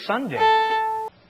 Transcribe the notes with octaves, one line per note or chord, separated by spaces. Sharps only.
A4